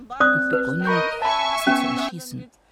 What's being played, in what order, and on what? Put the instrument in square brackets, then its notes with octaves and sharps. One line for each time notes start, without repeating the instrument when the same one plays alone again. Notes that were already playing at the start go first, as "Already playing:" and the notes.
[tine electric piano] C4 [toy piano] D5 D#6 [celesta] F#6
[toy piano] B4
[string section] A#4 D#5 [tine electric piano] B5 C#6 G6
[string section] E5 G#5 C#6 [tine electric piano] A5 B5
[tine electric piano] B3 [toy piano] C#4